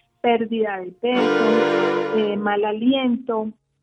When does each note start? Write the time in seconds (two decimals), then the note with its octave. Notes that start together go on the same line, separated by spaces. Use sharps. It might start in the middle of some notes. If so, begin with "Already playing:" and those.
1.14 D3 G3 F4 A#4 B4